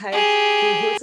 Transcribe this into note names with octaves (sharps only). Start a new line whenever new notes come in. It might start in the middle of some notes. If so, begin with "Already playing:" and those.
G4 G#4